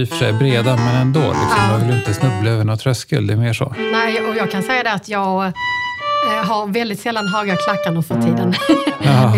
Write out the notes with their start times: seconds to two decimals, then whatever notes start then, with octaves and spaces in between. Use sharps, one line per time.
0.11 E3
0.30 A3
0.49 G#3
0.64 D4
0.76 D#2
1.15 C3
1.32 D2
1.56 G#4
1.73 C#3
1.91 G4
2.05 E3
2.20 F#3
3.74 A3 G4
5.57 B5
6.00 D5
7.17 F6
7.50 D5
8.10 A#2
8.61 C#5
9.00 G#2